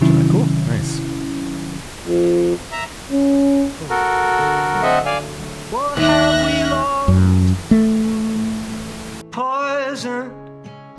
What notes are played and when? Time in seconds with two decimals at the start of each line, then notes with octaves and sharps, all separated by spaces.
0.01 C3 D#3 F#3 C#4 E4
2.03 F2
2.72 E5 A#5
3.12 C#4
3.90 F#4 A4 A#4
4.83 C4 A4 D#5 E5 F#5
5.06 D5 F5 G#5
5.97 D#2 E5 F#6 A#6
7.08 F#2
7.71 A3